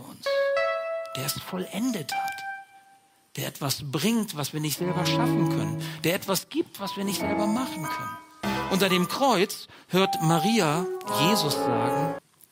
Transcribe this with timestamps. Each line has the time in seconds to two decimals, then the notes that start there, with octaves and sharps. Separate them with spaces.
0.26 C#5
0.57 E5
2.12 G5
4.78 F#2 D#3 C#4 E4
6.79 B5
7.05 E3 F3
7.19 F#2 E3 D#5 E5 A5 C#7
7.37 E5 A5
7.56 D#4
7.83 B5 D#6 G6 C#7
8.43 C2
8.57 B4
8.90 D6
10.01 G5
10.72 F#4
11.05 C3 G#3 B5
11.43 A#1 C#4 A4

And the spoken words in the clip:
uns. Der es vollendet hat. Der etwas bringt, was wir nicht selber schaffen können. Der etwas gibt, was wir nicht selber machen können. Unter dem Kreuz hört Maria Jesus sagen,